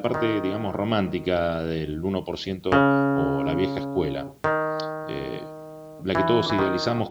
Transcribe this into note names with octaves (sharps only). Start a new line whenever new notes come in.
E3
D#3
C#3
D#3
E3
E3
D#3